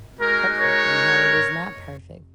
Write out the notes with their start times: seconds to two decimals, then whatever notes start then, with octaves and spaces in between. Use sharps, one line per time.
0.19 G#3 D#4 F#4 A#4
0.60 A#4 C#5